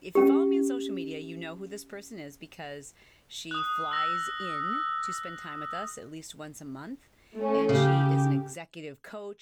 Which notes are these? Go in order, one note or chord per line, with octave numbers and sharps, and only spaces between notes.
C#4 G4
D#6 F#6
E6 A#6
A3 C#4
C#3 G4